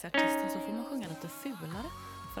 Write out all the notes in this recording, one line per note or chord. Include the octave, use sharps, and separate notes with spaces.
C#4 D#4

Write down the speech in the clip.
till artisten så får man sjunga lite fulare. För